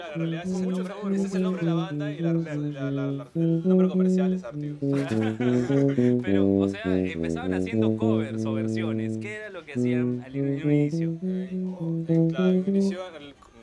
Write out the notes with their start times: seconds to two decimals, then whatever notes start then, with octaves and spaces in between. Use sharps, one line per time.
0.15 E3
0.44 F#3
1.03 G3
1.33 F#3
1.61 E3
1.90 D3
2.19 E3
2.49 D3
2.77 C#3
3.36 E3
3.65 F#3
3.94 F#3
4.52 D3
4.82 C#3
5.10 A2
5.40 B2
5.69 C#3
5.97 B2
6.27 G2
6.85 F#2
7.15 E2
7.43 F#2
7.73 A2
8.02 A2
8.30 A2
9.76 B2
10.34 C#3
10.64 D3
10.92 E3
11.22 F#3
11.50 F#3
11.80 E3
12.09 E3
12.38 F#3
12.67 G3